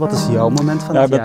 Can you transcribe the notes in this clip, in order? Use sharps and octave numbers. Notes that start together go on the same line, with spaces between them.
G#3
D#3 G3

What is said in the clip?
Wat is jouw moment van Ja, ik het ben jaar?